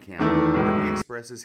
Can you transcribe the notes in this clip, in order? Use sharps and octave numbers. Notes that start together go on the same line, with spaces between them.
E2 D#3 A3 E4
B1 A2 G#3